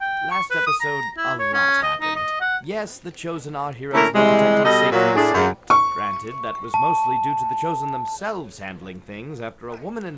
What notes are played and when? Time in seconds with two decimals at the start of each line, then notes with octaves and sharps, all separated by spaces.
0.01 G5
0.31 C#6
0.50 B4
0.66 D#6
0.81 A#5
1.17 E4
1.39 C#5
1.53 C#4
1.83 D#5
2.01 D#4
2.16 D#5
2.41 F#5
3.94 D3 A3 A#3 C#4 E4 A#4
4.14 C3 E3 G3 G#3
4.65 B2 G3 A4 D#5
4.92 A#2 F#3
5.16 A2 D4 G#4
5.34 F#2 C#3
5.70 C#6
6.74 A5